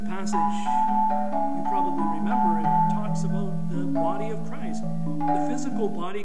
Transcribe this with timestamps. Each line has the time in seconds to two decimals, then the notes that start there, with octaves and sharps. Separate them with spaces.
0.01 G#3
0.22 G#3
0.33 G#5 B5
0.44 G#3
0.66 B3 F#5 A5
0.88 G#3 F#5 A5
1.10 G#3 D5 F#5
1.32 C#4 E5 G#5
1.55 G#3
1.65 F#5 A5
1.76 C#4
1.98 G#3 G#5 B5
2.20 G#3
2.31 F#5 A5
2.42 G#3
2.64 E3 F#5 A5
2.86 G#3
3.08 E3
3.30 G#3
3.52 E3
3.74 C#4
3.95 A3 E5 G#5
4.18 E3
4.40 A3
4.62 A3
4.83 E3
5.06 D4
5.21 G#5
5.28 D4 D5 F#5
5.50 B3
5.72 G#3